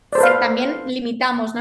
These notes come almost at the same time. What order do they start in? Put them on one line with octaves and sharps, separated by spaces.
D5 C5 A4 B4 F5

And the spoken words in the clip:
también limitamos ¿no?